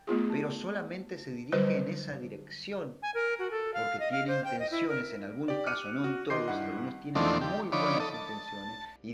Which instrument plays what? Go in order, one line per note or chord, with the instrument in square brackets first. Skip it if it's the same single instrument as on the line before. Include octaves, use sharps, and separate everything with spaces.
[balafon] A3 B3 F4 G#4
D3 F#3 G3 B4 C5 D#5
[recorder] G#5
A#4
F#4
A4
F5
D#5
F5
C5
G5
D#5
E4
A#4
[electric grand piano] G4 D5
D6 F6 F#6 C#7 D#7
F#4
D#3 D#5 C6 D6 G6 C7
G2 E4 F#5
[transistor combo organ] E2 D#3 F3 A3 C4 D4
G4
D3 F3 D#4 C#5 B5 D6
A4 D#5
A5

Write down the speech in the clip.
pero solamente se dirige en esa dirección porque tiene intenciones, en algunos casos, no en todos, algunos tienen muy buenas intenciones y